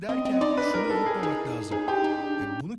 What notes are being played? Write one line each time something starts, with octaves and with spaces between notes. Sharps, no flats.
C4 D#5
C4 D#5
D#4 D5
D4 B4
E4 A#4
D#4 A4
G#4
D#4 G#4
E4
D#4
D#4 G#4
E4 G4
D#4
D4
C#4